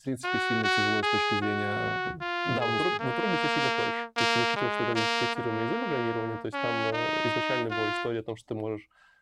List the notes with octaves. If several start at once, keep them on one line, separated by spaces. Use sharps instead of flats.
F#4
F#4
G#4
F#4
F4
G#4
A#3
A#3
G#3
A#3
A#3
C#4
D#4
F4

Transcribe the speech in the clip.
в принципе, сильно тяжело с точки зрения Да, вот, нагрузки. Ру- вот Ruby все сильно проще. То есть, учитывая, что это интерпретируемый язык программирования, то есть там э, изначально была история о том, что ты можешь э,